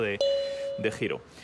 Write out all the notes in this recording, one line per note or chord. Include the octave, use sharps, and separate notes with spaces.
C#5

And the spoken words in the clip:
de giro.